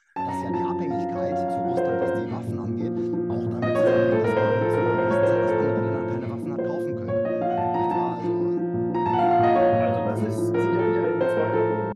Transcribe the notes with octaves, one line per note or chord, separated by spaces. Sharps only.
F#2 A5
A#5
F#2
A#5
F3 A5
F#2
F#2
F5
F3
F#2 C#5
F#2 F5
F#2 F5
F3 F#5
C5
F#2
A#4
F#2 C5
A#2
A#2
A#2
A#2
F3
F3
F3
A#2
A#2
A#2 D#5
C#5
F3
C5
A#2
A2 A4
A#4
A2
C5
A2 A#4
F3 A4
A#4
F3
A#4
A2 C5
A2 C#5
C5
F3
A#4
A2 A4
A2 A#4
A2
A2
A#2
A#2
F3
F3 C5
F3
A#2
A#2 C#5
F3 D#5
F3 F5
F#5
A#2 A5
F3 A#5
F3 A5
F3
F3
F3
F3
A#2
F3 A#5
A#2 A5
F#5
F5
F3
F5
A#2 D#5
F3 C#5
A#2
A#2
A2
A2
F3
F3 A#4
F3
A4
A2
F3 A#4
F3 C5
A2 A#4
F3 A4
F3